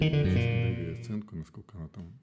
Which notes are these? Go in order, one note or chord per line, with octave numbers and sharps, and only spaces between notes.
D#3
D3
F#2
A#2